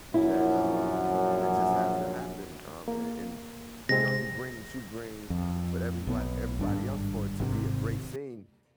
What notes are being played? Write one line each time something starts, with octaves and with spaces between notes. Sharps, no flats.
A#1 F#2 E4
A#3
C3 G#3 C4 A#6
F2
B1 B3
G#1 G2 D4
G#1 C3